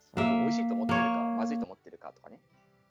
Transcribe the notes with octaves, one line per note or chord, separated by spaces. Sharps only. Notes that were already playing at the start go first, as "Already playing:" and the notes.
A#3 E5
A#3 C#5